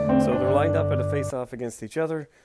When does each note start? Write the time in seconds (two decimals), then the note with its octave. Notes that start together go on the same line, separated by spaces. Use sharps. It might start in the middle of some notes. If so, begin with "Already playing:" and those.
Already playing: E2 D3 A3 D5
0.09 C4
0.31 G1 G2 D3 D4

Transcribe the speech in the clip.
So they're lined up at a face-off against each other